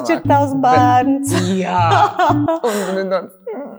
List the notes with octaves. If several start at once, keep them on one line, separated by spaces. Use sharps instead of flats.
A2 C#4
A2 D4
C#4
A2
A2
A#2 D4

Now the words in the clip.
taču ir tavs bērns. Bet, jā, un, un, un, un,